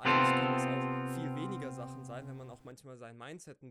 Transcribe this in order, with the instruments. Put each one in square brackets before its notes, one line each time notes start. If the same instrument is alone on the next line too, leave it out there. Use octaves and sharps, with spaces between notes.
[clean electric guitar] C3 B3 C4 F4 A4 C5